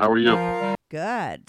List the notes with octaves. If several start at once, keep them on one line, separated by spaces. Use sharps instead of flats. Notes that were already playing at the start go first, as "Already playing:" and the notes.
F3 F4 A#4 F5
D#3 G3